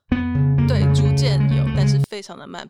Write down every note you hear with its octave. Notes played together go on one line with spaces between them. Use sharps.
F2 B3
C#3
F2 A#3
G#3
C#3
A3
A#3
D2 A3
C#3
G#3
D2 A3
A3
C#3
G#3